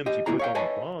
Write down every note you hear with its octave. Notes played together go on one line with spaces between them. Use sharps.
G4 D#5
D2 B2 E4 G#4 A#5
C#5 F5 G5
B4 C#5 D#5 E5 G#5 A5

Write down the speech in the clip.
un petit peu de temps en temps,